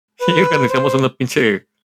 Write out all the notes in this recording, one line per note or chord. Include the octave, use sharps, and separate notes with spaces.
B4
C5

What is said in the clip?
Y organizamos una pinche